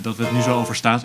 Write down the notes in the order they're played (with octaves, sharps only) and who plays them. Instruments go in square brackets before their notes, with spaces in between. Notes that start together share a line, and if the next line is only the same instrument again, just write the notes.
[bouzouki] A#3 D#4 F4 A4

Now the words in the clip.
dat we het nu zo over staats.